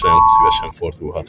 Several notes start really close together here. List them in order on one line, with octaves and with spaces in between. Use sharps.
C#6 A5 B5